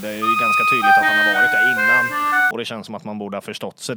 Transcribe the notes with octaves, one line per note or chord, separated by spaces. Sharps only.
D#6
G5
D#4
F#5
C5
D4
F#5